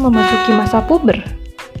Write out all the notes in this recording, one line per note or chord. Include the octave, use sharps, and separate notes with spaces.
F#4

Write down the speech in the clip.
memasuki masa puber,